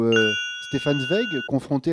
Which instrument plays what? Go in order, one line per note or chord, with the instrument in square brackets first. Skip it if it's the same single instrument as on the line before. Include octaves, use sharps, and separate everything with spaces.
[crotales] F#6 F7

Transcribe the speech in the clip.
euh, Stéphane Zweig, confrontés